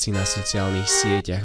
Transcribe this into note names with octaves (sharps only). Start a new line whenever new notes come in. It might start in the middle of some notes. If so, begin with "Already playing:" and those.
G#3 C5 D#5
A#4 F#5
G4 C#6 A#6